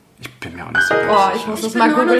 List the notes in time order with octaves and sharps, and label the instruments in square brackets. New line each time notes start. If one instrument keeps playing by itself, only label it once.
[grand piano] F#6 G6
[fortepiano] G#4 A#4 D#5
G#5 B5